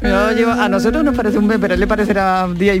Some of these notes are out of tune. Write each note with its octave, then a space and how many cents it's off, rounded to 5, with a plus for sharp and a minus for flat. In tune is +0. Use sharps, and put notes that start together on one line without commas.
B3 -30